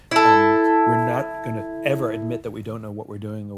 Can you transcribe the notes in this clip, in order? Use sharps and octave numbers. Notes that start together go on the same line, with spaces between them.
E4 A4